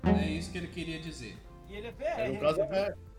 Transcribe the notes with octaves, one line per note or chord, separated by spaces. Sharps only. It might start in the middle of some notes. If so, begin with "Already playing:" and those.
E2 F#3 G#3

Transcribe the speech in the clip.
É isso que ele queria dizer. E ele é VR. Aí no caso, é,